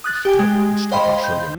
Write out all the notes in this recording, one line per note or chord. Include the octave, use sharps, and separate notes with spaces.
D#6 F#6 A6
G4 G5 G#5
G#3
C5 D#5 F5 G5 B5 C6
G6